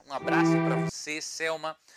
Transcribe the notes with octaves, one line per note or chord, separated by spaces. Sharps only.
E3 G4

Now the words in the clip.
Um abraço para você, Selma.